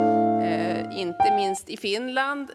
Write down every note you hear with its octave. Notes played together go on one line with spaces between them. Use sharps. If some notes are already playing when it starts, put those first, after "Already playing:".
Already playing: A2 A3 D4 F5
G5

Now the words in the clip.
Eh, inte minst i Finland.